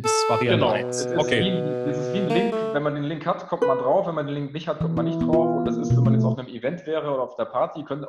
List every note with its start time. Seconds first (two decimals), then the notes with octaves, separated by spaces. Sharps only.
0.04 A4
0.45 B2
2.30 A#3
2.52 A3
3.62 B4
4.81 E3
4.97 E4
5.21 B3
5.33 F4
5.66 A#3
5.90 B2
6.05 A3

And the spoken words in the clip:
Ist Variante genau. 1. Es ist okay. Wie, das ist wie ein Link. Wenn man den Link hat, kommt man drauf. Wenn man den Link nicht hat, kommt man nicht drauf. Und das ist, wenn man jetzt auf einem Event wäre oder auf der Party, könnte,